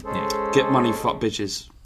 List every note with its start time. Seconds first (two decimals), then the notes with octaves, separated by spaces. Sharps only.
0.05 G#3 C#4 G#4 A4 C5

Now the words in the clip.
Yeah. Get money, fuck bitches.